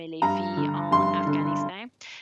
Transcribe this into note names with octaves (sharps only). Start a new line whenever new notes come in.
G2 A#5
D3
G2 C6
D3